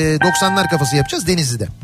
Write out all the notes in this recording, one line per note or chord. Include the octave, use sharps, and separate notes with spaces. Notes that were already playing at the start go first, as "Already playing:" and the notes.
G5 A#5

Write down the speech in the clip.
90'lar kafası yapacağız Denizli'de.